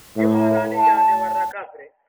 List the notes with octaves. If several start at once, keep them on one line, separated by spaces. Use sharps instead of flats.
A2
A5